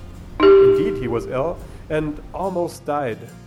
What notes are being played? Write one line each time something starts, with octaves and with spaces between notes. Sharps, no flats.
D#4 G4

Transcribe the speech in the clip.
Indeed, he was ill and almost died,